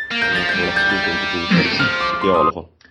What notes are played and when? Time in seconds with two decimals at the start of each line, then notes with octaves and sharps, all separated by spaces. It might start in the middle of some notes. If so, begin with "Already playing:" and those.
Already playing: A6
0.11 A#3
0.22 G6
0.32 F3 A6
0.49 G3 G6
0.63 A6
0.76 G6
0.90 A6
1.04 G6
1.51 C4
1.57 A#3
1.65 A3
1.72 G3
1.79 F3 F6
2.01 D6
2.21 C6
2.34 D#6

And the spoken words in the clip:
han var, får väl absolut inte godkänd, tycker jag i alla fall.